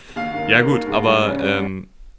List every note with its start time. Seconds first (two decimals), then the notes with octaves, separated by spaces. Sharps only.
0.16 D#2 F5
0.34 D#3
0.52 A#3
0.70 D#2
0.87 G#2
1.06 G3
1.23 C#4
1.42 G3